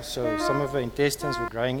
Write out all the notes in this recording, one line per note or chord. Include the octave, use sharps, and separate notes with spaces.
D#4
F4
F4